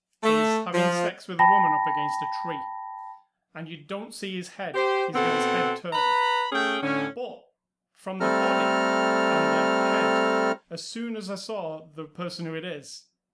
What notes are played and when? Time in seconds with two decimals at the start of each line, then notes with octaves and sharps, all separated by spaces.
0.23 A3
0.74 F3
1.39 G5 A5 B5 A#6
4.75 G4 C5
5.14 B2 B3 C4 A4 F#5
5.93 B4 A#5 B5
6.52 A3 C#4 G#4 G5
6.82 A2 D3 C#4
8.20 G3 A3 C4 A4 A#5 F6